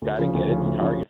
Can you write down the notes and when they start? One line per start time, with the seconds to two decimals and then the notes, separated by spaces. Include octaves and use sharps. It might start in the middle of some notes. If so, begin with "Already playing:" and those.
0.02 D2
0.19 C#3 F3 C#4
0.34 D2
0.49 C#3 F3 C#4
0.66 D2
0.81 C#3 F3 C#4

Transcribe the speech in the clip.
got to get its target